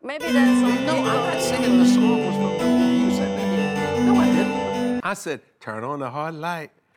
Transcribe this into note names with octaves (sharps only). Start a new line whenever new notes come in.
B4
B3 C5
D5
G3 C5
C3 B4
C3
E3 A4
C3
F#4
E2 G4
G4
B3 F#4
G3
D3
G2
G2
B3 E4
F#3
G2
G2
G3
D3
F#2 D4
B3
G3 D4
C4
D3 D4
G2
B3